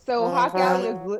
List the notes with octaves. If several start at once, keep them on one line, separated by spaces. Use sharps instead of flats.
F3
F#3